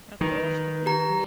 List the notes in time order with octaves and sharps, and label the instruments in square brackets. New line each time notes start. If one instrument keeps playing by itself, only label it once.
[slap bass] D#3 [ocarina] B4
[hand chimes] G4 A#5